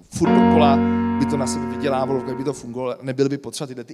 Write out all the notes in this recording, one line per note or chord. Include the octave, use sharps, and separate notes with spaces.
F#2 A#3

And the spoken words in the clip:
furt dokola, by to na sebe vydělávalo, kdyby to fungovalo, nebyly by potřeba tyhle ty